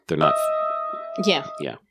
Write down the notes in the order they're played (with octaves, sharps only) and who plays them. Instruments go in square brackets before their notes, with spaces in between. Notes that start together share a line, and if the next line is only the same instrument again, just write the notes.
[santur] D#5 E5